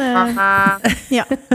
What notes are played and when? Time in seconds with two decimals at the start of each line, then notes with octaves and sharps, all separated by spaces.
0.15 F#3
0.37 G3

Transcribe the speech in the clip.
det, ja.